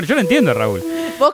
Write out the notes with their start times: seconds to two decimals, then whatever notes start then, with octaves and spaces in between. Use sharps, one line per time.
0.19 B4
0.81 E4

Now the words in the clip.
yo lo entiendo, Raúl. Vos